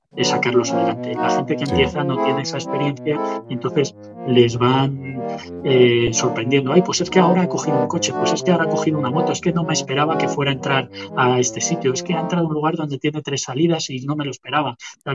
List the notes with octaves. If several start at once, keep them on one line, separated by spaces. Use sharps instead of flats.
D3 F#3 B3
A#2
F3 A#3 C#4
B2
F#3 A#3 D#4 F#4
B2
F#3 B3
F3
A3 C4 E4 G#4
E3
G3 C4 E4
B2
G#3 C4 E4 A4
A#2
F3 G#3
G#2
F3 A#3
E2
C3 D#3
F#2
D#3 G3 A#3
F2
D3 F3 G#3 C#4
G2
D3 F#3 A#3 D4
C#3
F#3 A#3
D2
D3 F#3 B3 D#4
C3
D#3 G3 B3 D4
G#2
F3 A3 D4 F#4
C3
D#3 G#3
G#2
D#3 F#3 B3
D#2
C#3 F#3
C3
E3 G#3 C#4 F#4
D#2
D#3 F#3 B3
G2
E3 G#3
A2
E3 G3 A#3
F3
A3 C4 D#4
D2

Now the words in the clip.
eh, sacarlos adelante. La gente que empieza no tiene esa experiencia y entonces les van eh, sorprendiendo. Ay, pues es que ahora ha cogido un coche, pues es que ahora ha cogido una moto, es que no me esperaba que fuera a entrar a este sitio, es que ha entrado a un lugar donde tiene tres salidas y no me lo esperaba.